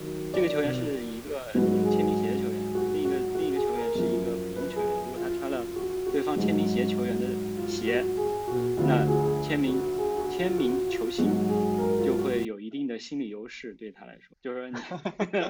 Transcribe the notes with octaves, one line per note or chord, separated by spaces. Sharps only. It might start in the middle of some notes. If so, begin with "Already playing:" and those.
Already playing: D#3 F#3
D5
G#2 F#3 B4
G#4
F#4
F#4
F#4
G#4
A#4
F#2 F3
B4
G#4
F4
F#4
F#4
G#2 F#3
F4
F#4
G#4
F#4
D2 D3 F3 F4
F#4
G#4
G#4
F#4
G#4
F#4
F4
F#4
F4
G#2 F#3 F#4
G#4
A#4
F4
F#4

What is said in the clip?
这个球员是一个有签名鞋的球员。另一个另一个球员是一个普通球员，如果他穿了对方签名鞋球员的鞋，嗯，那签名签名球星就会有一定的心理优势，对他来说，就是说你